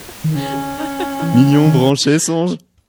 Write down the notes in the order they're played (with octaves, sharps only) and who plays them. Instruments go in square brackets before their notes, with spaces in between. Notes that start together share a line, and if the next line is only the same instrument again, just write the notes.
[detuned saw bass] D#3
[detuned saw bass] C#3 [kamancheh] C#4
[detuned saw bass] E3
D#3